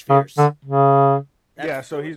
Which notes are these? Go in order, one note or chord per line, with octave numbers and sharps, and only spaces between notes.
C#3
D3
C#3